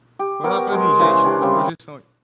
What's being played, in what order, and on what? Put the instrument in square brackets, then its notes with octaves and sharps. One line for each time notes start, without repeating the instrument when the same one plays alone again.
[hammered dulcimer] G4
B3 A#4 C#5
G#3 A#4
C#3 E3 C5 C#6
C#4 D4 G4
C#3 G3 C4